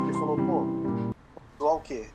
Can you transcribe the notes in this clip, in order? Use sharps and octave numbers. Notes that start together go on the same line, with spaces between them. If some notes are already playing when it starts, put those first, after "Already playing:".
Already playing: C3 E3 G3 C6
C6
C3 E3 G3
A#2 G3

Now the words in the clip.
Ele falou, pô, zoar o quê?